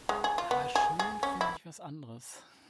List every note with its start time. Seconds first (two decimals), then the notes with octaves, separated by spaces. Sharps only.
0.09 G#3
0.24 G#4
0.38 F4
0.51 B3
0.76 G#4
0.99 G#4
1.23 C#4
1.41 E4